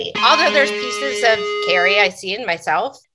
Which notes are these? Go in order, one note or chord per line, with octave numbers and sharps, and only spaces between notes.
G#4 C6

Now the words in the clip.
Exactly. Although there's pieces of Carrie I see in myself.